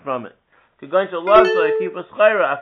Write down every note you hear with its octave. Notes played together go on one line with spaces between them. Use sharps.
F4
F#4
A4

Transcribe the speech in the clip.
from it. We're going to love so kifa schayra.